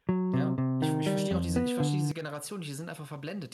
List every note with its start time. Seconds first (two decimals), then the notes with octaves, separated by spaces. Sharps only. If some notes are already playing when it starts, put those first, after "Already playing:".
0.09 F#3
0.34 C3
0.58 C3
0.82 D#3
1.06 G3
1.31 F2
1.56 B3
1.80 D3